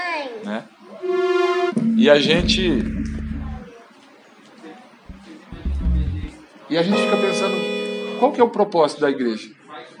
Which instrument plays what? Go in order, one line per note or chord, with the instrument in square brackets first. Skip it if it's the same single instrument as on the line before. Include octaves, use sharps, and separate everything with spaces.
[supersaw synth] F4 [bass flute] F#4
[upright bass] F#1 D2
G3
E2
C#2 E4
C2 F3
F2
D#4
[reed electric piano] G3 A#3 C5 [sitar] G#4 D#5 [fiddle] B4